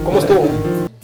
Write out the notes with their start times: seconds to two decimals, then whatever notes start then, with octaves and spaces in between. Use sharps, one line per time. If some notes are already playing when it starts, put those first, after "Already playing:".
Already playing: D#3 F3
0.13 D3
0.49 D#3
0.64 F3